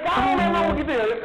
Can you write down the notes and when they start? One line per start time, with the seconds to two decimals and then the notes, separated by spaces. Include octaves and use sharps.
0.17 B3
0.23 C#4
0.38 G3
0.55 G3